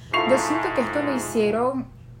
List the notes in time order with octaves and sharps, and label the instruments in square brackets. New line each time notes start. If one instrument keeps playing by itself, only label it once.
[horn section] G#2 [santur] E4 F4 A4 [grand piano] C#6 C7 F7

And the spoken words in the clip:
yo siento que esto lo hicieron,